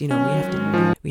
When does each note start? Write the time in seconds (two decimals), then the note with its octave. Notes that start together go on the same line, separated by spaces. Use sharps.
0.11 D#3 F#3 C4 C#4 F#4
0.42 G#2 D#3 G#3 D#4
0.74 F3